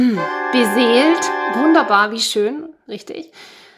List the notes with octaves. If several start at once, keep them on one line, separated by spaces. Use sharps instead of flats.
D4 F#4 G4 C5 D5 G#5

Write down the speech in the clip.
beseelt. Wunderbar, wie schön, richtig.